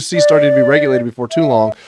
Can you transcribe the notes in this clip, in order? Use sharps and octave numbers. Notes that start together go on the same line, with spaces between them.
D5
E5